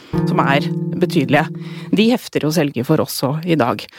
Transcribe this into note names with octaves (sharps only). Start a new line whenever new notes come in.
D#3 F3